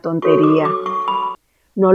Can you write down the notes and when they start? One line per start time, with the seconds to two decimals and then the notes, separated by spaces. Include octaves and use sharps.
0.22 F#4 A4 C#5 C#6
0.43 D6
0.65 D6
0.86 C#6
1.08 B5